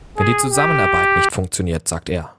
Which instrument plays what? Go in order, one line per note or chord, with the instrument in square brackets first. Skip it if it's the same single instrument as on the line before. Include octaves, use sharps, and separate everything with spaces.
[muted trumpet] G#4
G4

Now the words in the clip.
wenn die Zusammenarbeit nicht funktioniert, sagt er.